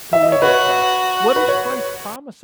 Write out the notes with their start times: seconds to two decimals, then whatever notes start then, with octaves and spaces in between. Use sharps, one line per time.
0.13 E5
0.23 D#5
0.32 C#5
0.42 F#4 B4
1.36 B4
1.48 C#5